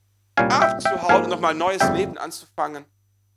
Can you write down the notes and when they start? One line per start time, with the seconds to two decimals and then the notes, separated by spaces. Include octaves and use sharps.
0.37 C2 A#2 G3 C#4 F5 G#5
0.62 E5 G5
0.85 E5 G5
1.09 G#2 F3 A#3 F5 G#5
1.80 G1 F2 C#3 G3 E5 G5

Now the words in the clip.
abzuhauen und nochmal ein neues Leben anzufangen.